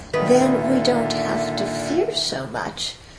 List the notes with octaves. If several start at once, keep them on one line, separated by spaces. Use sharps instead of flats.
A#2 D3 D#3 B4 E5